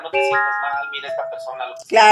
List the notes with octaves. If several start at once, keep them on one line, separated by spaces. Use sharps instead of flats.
G4 C#5 G#5 D7 E7 F7
G#5 C6 D#6 F6 G#6 A#6
F6
E5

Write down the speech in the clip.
no te sientas mal, mira esta persona lo que está